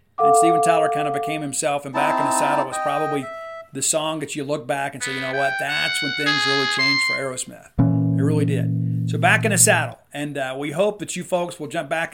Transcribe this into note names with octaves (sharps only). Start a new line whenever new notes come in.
A4 F5 F#5 D6
C4 D#4 E4 A5
D#5 G5
E5
B3
G5
F#5
G#4
C6
A#2 E3 C#4